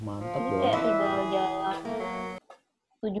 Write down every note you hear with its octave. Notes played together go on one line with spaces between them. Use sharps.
F3
E3 B4 E5
G#4
A3 A#3
F#3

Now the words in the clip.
mantap Jadi dong. kayak tinggal jalan 7